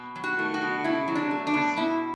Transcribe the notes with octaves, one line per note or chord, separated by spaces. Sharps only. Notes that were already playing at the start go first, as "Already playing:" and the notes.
Already playing: B2
F#3
F#4
A3
F#4
B2
B2 E4
F#3
D4
A3
D4
B2
B2 E4